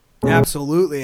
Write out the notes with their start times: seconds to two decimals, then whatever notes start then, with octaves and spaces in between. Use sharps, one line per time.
0.23 B2 G#3 C#4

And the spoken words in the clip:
Absolutely.